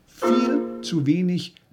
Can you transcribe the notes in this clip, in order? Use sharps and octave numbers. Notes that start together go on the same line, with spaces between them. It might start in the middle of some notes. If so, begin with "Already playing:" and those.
A#3 D#4 F4 G#4 A#4 C5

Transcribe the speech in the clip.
viel zu wenig